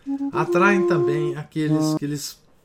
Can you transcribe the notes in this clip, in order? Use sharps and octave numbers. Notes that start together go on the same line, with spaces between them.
C#4
C#4
F4
F4
D#3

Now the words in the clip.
atraem também aqueles que lhes